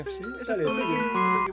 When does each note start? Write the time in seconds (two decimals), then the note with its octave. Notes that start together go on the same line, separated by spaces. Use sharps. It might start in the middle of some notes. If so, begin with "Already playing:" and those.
0.24 F6
0.67 A3 C#6 D#7 G7
0.81 B5 E7
0.96 F#6 B6
1.15 F#3 C6 D6 C7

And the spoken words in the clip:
eso, Sí, eso dale, es todo lo que, lo que